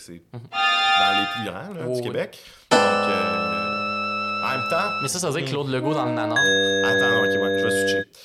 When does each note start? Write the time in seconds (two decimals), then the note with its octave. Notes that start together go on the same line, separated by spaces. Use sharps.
0.54 F5 G5 D#6 F6 A6
2.71 D#2 G#2 B4 D5 G5 A5 E6
5.80 D#4
6.36 G2 G#6